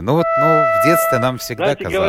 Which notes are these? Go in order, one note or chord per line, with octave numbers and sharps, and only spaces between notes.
E5